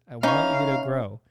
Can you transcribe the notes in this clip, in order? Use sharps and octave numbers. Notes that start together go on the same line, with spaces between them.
E3 C#4 D#4 C#5 F5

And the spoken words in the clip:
I want you to grow.